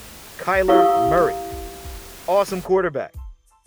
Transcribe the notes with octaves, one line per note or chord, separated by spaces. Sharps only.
E4 G4 F5 C#6 D#6 E6